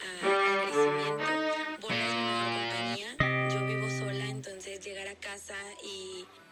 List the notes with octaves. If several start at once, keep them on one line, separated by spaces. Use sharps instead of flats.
G3
D3
D#4
A#2
C3 G4 D#5